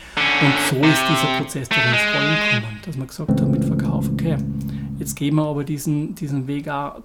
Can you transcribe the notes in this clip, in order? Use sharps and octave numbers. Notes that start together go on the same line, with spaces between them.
D3 C#4
C3
A3
G#3
C#2 A2 E3 C4